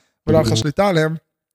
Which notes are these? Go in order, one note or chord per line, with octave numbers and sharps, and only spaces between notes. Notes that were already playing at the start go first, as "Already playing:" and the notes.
A2
A#2
A2